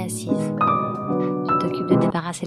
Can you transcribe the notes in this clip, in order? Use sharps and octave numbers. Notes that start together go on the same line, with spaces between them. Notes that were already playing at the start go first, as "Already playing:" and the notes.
Already playing: A2 F#3 A3
D#3 G#3 B3
D#6
D6
D3 F#3 B3
E6
C3 E3 G#3 B3